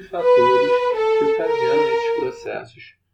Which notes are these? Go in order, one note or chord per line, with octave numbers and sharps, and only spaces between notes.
B4
A4
A#4